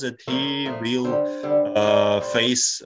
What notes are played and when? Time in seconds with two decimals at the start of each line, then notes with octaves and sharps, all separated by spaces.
0.27 A#2 F3 A3 A#4
0.65 A#2 F3 A3
1.04 D3 G3 C5
1.43 D3 G3
1.82 A2 G3 D5
2.21 A2 G3 C5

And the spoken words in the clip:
that he will uh, face